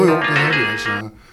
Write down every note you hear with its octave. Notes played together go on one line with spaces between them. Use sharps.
E2 F3
A#3 F4
A3 A#3 F4 F#4 C5
A#3 G#4
A#3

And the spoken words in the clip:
Jo, jo, det havde vi altså.